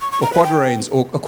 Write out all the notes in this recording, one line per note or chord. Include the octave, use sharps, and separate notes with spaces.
C#6
C#6
A#5
B4
G5